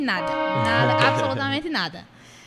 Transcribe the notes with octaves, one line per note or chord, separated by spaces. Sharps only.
C#4 D#4